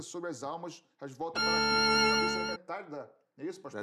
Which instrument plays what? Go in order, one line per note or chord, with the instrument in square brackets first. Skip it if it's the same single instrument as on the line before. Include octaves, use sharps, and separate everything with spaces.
[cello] D2 A4 [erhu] F6